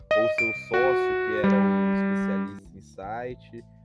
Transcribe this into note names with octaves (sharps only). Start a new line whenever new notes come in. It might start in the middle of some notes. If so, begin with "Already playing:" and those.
D#5
D7
F#4
G3